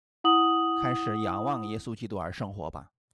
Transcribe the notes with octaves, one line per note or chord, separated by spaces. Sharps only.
E4 F#5 D#6 F#7